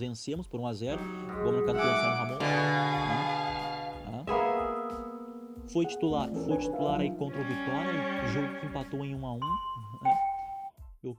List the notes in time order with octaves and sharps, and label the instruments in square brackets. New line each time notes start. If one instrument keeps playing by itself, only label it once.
[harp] F#3 D#4 G4
[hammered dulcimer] G#2
[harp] E5 G#5 [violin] F#5 D6
[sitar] B2 [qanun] D3 [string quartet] G#4 [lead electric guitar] F5
[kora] A#3 B3 G#4 E5
[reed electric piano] G#4 F#5
D2 A3 C4 F4 D5
E3 C4 C#4 A4 A#4
D4 D#4 B4 C#5 G#5
F4 G4 A#4 B4 E5 F5
F3 F#3 D4 D#4 F4
[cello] G3 C#4
[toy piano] C6
G5